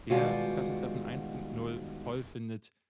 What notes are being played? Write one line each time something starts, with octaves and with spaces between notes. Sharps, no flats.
B2 D#3 G3 G#3 F4 F#4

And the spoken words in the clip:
Wer Klassentreffen 1.0 toll findet,